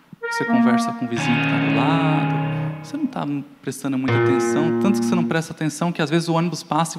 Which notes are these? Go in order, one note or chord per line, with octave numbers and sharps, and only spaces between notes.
A#4
A#3
D#3 C#4
A#2